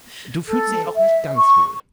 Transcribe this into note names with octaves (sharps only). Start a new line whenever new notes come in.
A4
E5
C#6